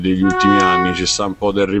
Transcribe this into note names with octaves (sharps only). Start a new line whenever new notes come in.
F#4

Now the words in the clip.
degli ultimi anni. Ci sta un po' di Harry